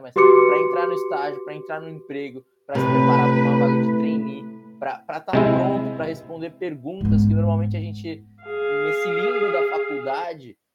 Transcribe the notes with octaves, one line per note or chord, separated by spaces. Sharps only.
F#4 G4 B4 C6 D6 C#7
A2 C3 B4
C3 G#3 E4
G#2 B3
G#4 F5